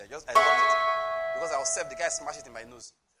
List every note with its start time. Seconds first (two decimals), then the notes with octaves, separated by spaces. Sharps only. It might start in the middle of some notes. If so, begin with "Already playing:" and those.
0.35 E5 F#5 G#5 C#6